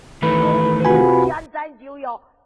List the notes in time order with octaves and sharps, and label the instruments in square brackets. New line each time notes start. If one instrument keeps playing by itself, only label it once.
[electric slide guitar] D#3 E3 A3 [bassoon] B4
[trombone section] C3 F4 F#4 [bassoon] B4 [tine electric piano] G#5 B5